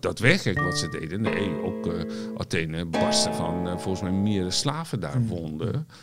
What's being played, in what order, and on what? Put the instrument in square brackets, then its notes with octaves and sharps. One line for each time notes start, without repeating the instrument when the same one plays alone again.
[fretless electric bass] D3 [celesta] D6 A#6
[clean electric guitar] A3 E4 G#4 A#4 C5
[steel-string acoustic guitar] B2 D#3 A3 C#4